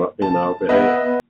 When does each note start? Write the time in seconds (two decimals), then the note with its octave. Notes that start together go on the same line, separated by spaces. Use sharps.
0.22 A5
0.69 B3 B4 D#5 E5